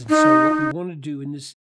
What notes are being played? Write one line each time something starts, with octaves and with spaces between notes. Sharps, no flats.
D#4